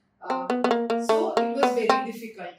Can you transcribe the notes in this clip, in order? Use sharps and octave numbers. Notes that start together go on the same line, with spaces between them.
C4
B3
B3
A#3
A#3
A3
A#3
B3
C4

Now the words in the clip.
Um, so it was very difficult.